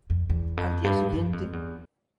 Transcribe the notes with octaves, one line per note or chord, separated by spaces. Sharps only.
F2
E2
F2
G2
F#2
F2
E2